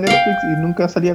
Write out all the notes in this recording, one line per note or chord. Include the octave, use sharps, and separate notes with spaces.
F5 G5